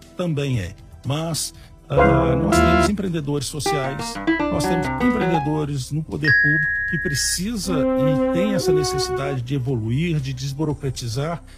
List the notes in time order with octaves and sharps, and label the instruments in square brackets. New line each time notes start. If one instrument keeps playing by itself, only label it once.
[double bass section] C#2 E3 G#3 [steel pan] B4 C5 F5
[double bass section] D#2 [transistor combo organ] E4 F4
[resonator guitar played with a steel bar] G4
A#2
A#3
G2
E4
D4
F#3
C3
B3
F#3
G#5
[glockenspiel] G#6 A#6
[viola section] C4
F#4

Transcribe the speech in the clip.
Também é. Mas uh, nós temos empreendedores sociais, nós temos empreendedores no poder público que precisa e tem essa necessidade de evoluir, de desburocratizar,